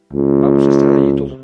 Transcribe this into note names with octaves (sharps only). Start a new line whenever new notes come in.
C#2